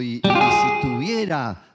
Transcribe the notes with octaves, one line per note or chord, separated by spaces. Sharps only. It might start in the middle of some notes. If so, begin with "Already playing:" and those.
G3
G4
F4
G#4